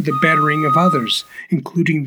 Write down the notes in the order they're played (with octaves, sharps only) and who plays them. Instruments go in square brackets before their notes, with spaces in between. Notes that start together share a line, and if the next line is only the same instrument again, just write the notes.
[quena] D#6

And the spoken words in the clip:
the bettering of others, including